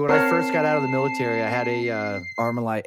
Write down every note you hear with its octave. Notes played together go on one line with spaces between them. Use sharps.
C4 A#4 C#5 F#5 A5 C7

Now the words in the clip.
when I first got out of the military, I had a uh, Armalite